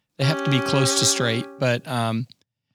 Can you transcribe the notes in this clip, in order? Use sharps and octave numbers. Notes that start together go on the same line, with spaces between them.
C#4 G4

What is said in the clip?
they have to be close to straight. But, um,